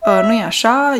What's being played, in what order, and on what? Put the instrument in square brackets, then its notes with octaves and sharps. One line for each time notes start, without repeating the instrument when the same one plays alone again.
[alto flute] E5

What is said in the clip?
nu-i așa?